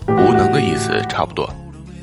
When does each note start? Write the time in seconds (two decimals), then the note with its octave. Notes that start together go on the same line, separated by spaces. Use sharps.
0.08 A2 E3 G4
0.17 F#4
0.34 F#4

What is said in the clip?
无能的意思差不多，